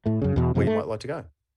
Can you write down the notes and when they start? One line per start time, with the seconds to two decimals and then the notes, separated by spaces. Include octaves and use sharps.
0.06 A2 A3
0.22 F#2 C#3
0.36 E2 B2
0.55 F#2 C3 F3 G#3
0.67 A3